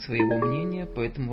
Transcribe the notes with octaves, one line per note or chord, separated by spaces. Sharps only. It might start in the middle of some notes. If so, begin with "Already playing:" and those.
E4
D5
G#4